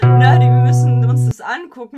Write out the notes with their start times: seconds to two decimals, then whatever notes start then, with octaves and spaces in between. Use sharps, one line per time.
0.02 B2